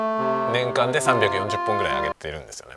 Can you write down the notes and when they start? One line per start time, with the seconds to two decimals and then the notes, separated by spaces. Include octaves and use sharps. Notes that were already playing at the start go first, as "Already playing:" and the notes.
Already playing: A3
0.18 C3
0.61 C3
1.05 F4
1.47 F4
1.90 G3